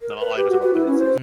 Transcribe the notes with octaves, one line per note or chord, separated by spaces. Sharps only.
A#4
B4
G4
F#4
B4
E4
C#4
C5